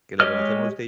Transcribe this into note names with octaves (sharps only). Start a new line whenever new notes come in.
G#3 G4 C#5 D#5 F6